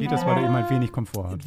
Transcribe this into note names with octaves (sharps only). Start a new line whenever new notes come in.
B3
F3
F#3
F4